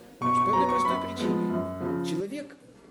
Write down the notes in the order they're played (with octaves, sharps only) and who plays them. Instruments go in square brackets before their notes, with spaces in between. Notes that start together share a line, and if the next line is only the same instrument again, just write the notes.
[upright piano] B2 C#6
C#6
F#3 B3 A#5
C#6
F#2 B5
F3 G#3 B3
F#2
C#3 F3